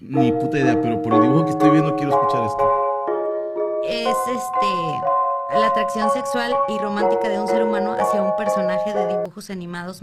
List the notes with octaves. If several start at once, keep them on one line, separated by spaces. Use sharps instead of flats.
D#4 A#4 F5
D#4 A#4 F5
D#4 G#4 C#5 F#5 C#6
D#4 G#4 C#5 F#5 C#6
G#4 C#5 F5 G#5 C6
G#4 C#5 F5 G#5 C6
F4 G#4 D#5
F4 G#4 D#5
C5 F#5 C6
C5 F#5 C6
C#5 F5 C6
C#5 F5 C6
C#5 G#5 C#6
C#5 G#5 C#6
F4 A#4 C#5 F#5 A#5
F4 A#4 C#5 F#5 A#5
C5 D#5 G#5 C#6
C5 D#5 G#5 C#6
G#4 C5 D#5 F#5